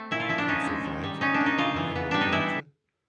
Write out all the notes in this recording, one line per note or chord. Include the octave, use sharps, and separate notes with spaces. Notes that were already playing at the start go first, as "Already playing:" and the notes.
Already playing: A3 C4
A#2 E4
F4
F3 E4
D4
C#4 D#4
G#3
D#3
G3
C#4 D#4
D4
A#3
D#4
C#3 F4
E3
B3
G3 D4
D#4
E3 E4